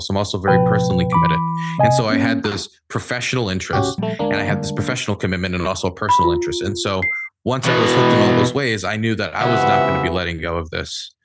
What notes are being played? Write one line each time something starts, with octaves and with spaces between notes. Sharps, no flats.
C#2 G#2 B2 F3 B4 G5
E3 B5 D6
C3 D#5 G#5
A#3 C#4
D2 G#2 C3 C#4 F#4 G4
A#1 G3 A3
D2 G#3 A#3 D4
D3 G3 G#3
B5
F4
C7
B2 E3
C#2 C3 E3 B3 F#4 E5 F#5